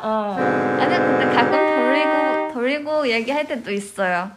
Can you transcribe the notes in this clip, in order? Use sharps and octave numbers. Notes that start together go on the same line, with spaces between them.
G#2 B2 D3 C4
D#4 G4